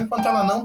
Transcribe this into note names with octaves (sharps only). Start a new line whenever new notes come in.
G5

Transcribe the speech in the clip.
enquanto ela não